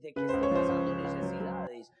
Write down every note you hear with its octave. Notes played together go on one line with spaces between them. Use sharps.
C#3 B4
C#2 C5
C#5
F3 C5
C#2
C#3
C#2
F#3
F#3